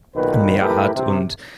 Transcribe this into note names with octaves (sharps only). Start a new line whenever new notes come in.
B1 A#2 D#3 B4
A3 E4 G4 A#4 B4
C3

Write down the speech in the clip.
mehr hat und